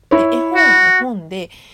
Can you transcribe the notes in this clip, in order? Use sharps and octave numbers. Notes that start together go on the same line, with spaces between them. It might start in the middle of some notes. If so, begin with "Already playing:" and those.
E4 C#5
F#4